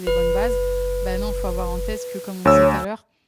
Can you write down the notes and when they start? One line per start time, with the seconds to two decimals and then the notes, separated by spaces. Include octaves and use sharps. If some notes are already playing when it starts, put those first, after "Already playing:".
0.07 F#1 B4
2.45 D2 C#5 E6